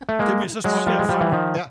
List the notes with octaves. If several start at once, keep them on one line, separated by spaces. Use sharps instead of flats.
A3
G#3 A#3
F#3 G#3
F3 G3
G#3
F3 G3
E3
D#3 F3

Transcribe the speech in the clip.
Jamen, så sprang jeg frem Ja.